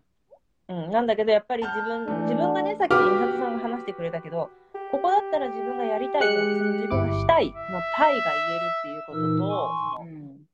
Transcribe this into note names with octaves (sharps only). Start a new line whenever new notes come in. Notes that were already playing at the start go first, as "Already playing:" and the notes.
A5 F6 G6
E3 A3 D4
F#4 G4 B4 D6 F6
G4
G#3 F#6 C#7
G1 E4 D6
E5
A#2 E3 D#4 A#4 E6
G#5 C6 C#6